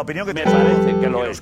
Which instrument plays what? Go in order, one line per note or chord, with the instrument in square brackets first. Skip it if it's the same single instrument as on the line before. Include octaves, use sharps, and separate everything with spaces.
[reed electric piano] F3 G3 [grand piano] G4 A4 B4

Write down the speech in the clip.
opinión que Me tienes tú, parece que lo Los es.